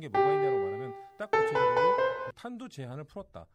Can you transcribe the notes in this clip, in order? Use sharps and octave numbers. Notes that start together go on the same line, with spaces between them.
G4
A4
B4
B4
C5